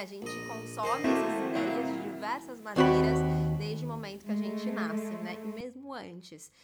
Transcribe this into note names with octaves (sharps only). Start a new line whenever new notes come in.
A#1 D#5
D#3 C5 D#5
A3 A#3 C4 E4 F#4 A4
A#2 F#3 A#3
D#2 C4 F#4 G5 B5
G#3 A3